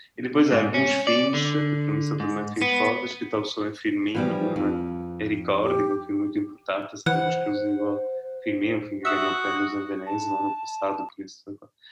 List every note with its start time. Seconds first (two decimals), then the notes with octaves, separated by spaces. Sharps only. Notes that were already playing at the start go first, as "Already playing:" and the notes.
0.52 G#2
0.74 C#4
1.07 D5
1.34 D3
2.20 G#2
2.62 B3
4.15 E3 F3 G3
4.56 F2
5.63 G4
7.06 E3 C5 F#5
9.05 F#4 E5 D#6 E6
10.06 A5